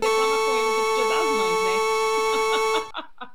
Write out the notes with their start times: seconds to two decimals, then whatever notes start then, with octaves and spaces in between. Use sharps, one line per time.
0.02 A4 C#6